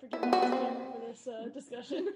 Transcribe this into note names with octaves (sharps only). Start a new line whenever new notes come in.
E4
B3
F#4
B3
C4